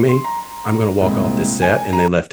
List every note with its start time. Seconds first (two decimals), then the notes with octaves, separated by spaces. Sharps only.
0.09 C6
0.24 A#5
1.01 C2 A#2 G#3 C4
1.62 G#5
1.93 A#5